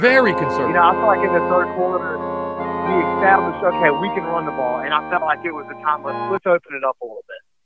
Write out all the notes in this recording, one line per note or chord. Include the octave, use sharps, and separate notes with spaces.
F2 C#3 F3 G#3 C5
D#5
F2 C#3 F3 G#3 C#5
C#5
F5
D#5
G5
F5
F5
G5
D#2 D#3 A#3
A#5
A#5
F5
G5
A#2 G#3
G#5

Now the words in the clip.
very conservative. You know, I feel like in the third quarter we established okay, we can run the ball, and I felt like it was the time. Let's let's open it up a little bit.